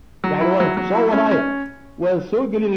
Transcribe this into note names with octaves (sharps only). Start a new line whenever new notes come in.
F#3
E4
F#3
F#3
E4
C#4
C#4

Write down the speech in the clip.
yani waan soo wadaaye waan soo gelin